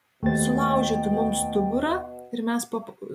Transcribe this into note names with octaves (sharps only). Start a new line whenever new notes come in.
D#2 B2 A3 C5 G5 A6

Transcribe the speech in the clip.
sulaužytų mums stuburą ir mes po,